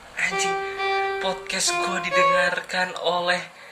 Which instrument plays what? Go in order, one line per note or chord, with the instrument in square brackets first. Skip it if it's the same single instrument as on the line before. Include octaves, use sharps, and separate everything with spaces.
[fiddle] G4
G4
F4
C#5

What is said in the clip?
Anjing podcast gue didengarkan oleh